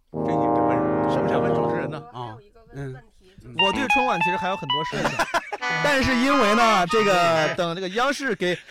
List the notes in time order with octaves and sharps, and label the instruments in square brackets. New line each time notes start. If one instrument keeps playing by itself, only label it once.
[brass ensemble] G#1 D#2 A#2
[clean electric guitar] A#5
A2
G#5
A5
B5
D2
[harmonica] B3 D4
E3
C#4 C6 D#6
F4 D5 C#6
A#5 D#6
D#4 E4 G#4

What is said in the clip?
这你得问，是不是问主持人呢？啊，嗯，我对春晚其实还有很多设想，但是因为呢，这个等这个央视给